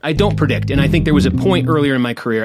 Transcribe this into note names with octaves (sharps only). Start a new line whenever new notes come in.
G#1
F#1 D#3 G3
E2 G2 F#3
B2 C4